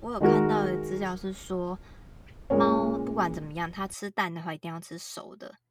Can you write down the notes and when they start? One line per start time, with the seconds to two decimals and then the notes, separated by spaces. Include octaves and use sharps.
0.21 D#3 G#3 F#4 A#4
2.50 A#2 G#3 C#4 A#4 C#5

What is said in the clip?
我有看到的资料是说，猫不管怎么样，它吃蛋的话一定要吃熟的。